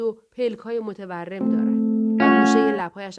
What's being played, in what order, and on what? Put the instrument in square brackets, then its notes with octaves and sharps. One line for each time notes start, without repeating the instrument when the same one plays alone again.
[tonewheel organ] A3 [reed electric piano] C4
[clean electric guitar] C#4 [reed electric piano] F4 F#5 C#6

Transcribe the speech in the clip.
و پلک های متورم دارد و گوشه لبهایش